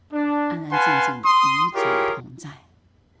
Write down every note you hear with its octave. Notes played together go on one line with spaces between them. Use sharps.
D4
B4 F5 F#5 G#5 A5 C6
C6 D#6
E4 F4 G4 G#4 A#4 C#5